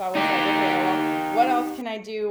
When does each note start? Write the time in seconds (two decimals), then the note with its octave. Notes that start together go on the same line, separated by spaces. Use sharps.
0.15 D#4 G4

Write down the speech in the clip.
I was like, okay, well, what else can I do?